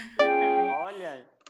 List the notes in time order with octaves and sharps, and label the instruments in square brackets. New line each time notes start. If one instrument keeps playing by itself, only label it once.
[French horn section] C#4 F4 G#4 [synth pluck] D5 [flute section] G5